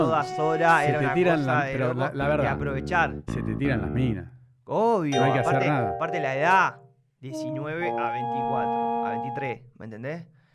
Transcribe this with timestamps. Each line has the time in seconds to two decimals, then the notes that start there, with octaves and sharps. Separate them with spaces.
0.11 F#4 F#5
2.21 D2
3.28 A1
3.65 D2
5.12 G4 A#4 D5 F5 G5
7.31 D#4
7.81 A#2 G#5
8.19 A#3